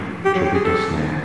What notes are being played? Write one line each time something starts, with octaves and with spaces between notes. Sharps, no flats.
G4
F#3
G4
G#4
A4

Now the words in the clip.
čo bytosne